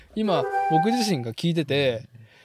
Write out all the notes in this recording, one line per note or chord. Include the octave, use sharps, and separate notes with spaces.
G#4
B4
G4
G5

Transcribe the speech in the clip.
今、僕自身が聞いてて、